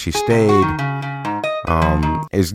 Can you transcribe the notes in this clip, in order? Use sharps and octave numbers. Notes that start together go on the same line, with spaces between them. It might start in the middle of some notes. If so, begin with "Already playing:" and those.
G#4
C3
F#4
D#3
C#3
C#3
G#2
D#5
B4
F3
D#3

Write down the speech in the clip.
she stayed um, is